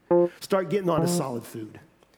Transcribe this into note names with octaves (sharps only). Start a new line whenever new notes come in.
F3
E3
F3